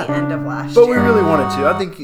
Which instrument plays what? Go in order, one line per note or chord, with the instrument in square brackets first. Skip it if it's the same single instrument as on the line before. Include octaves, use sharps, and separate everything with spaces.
[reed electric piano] C#3 D4
[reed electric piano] G2 G3 [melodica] D#4 F#4 F#5